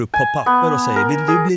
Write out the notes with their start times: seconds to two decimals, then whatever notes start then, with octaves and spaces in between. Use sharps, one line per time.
0.14 G#5
0.46 B3
0.96 A#4
1.28 G#4